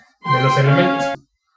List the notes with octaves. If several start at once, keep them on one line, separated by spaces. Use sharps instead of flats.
G5 C6
C#4 F5